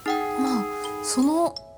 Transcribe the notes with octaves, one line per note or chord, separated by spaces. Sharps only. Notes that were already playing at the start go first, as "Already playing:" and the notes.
D#4 G#4 F#5 G5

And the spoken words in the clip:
まあその